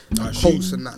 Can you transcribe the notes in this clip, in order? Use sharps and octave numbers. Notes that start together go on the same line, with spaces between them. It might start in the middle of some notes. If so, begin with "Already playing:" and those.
A3
G1
F#3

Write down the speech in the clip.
like Nah, cults and that.